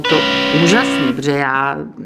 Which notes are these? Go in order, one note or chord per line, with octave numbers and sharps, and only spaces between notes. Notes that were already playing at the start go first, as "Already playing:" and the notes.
C#4 B4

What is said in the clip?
to úžasný, protože já